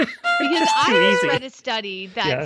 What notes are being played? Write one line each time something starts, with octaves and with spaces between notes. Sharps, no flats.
F5
A5
B4